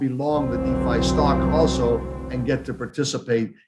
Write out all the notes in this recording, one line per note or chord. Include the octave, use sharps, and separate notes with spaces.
F1 C2 D3 E3 F#3 C4